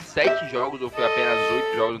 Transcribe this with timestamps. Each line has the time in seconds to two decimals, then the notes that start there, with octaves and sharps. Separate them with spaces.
0.24 G4 E5
0.95 A4 D#5